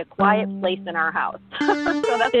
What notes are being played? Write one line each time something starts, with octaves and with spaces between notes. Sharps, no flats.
G3
D4
A4 A#4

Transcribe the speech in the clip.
a quiet place in our house. so that's exactly.